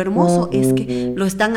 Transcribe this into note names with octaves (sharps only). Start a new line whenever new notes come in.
F3
C3
B2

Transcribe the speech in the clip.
hermoso es que lo están